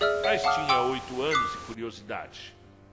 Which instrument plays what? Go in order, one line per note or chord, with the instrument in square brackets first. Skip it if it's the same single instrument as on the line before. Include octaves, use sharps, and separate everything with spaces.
[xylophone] G#4 D5 E5 E6 F6
C#5 E5 F#5
F5 F#5 A5 D6 D#6 F6
G5 C6 D6 E6 C#7 D7
D6 D#6 F#6 B6 C7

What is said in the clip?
mas tinha oito anos e curiosidade.